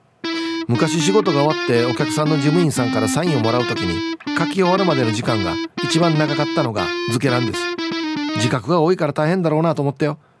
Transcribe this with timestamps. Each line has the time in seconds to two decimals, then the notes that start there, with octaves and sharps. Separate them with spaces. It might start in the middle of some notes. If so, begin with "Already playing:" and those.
0.25 E4
0.75 D#4
1.00 D4
1.26 E4
1.50 F4
1.76 E4
2.00 D#4
2.26 C#4
2.77 C4
3.27 D4
3.44 E4
3.60 F4
3.76 E4
4.27 D4
4.40 D4
4.65 F4
4.78 E4
4.90 E4
5.03 D#4
5.28 E4
5.78 F4
5.90 E4
6.02 E4
6.15 D#4
6.28 E4
6.78 F4
7.29 E4
7.54 F4
7.79 E4
7.92 E4
8.03 D#4
8.17 D4
8.29 D#4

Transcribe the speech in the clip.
昔仕事が終わってお客さんの事務員さんからサインをもらう時に書き終わるまでの時間が一番長かったのが図形欄です。自覚が多いから大変だろうなと思ったよ。